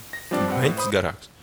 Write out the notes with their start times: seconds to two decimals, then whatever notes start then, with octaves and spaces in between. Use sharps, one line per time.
0.13 A#6
0.31 F3 G3 C4 D4 D5
0.48 G2 C4 F#5
0.65 A2
0.77 C5 B5 D#6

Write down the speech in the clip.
beņķis garāks.